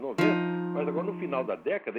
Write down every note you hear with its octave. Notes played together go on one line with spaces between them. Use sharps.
F3 D#4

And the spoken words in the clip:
90, mas agora no final da década